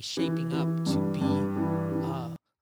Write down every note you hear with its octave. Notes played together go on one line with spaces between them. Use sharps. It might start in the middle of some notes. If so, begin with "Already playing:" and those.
E3
E3
G2
G2
E3
E3